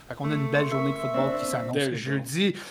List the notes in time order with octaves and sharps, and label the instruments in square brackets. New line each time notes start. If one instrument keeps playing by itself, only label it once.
[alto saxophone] A3
[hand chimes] A#3 C6 C#7
[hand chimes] A#4 C#6 [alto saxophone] E5
[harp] C4 D4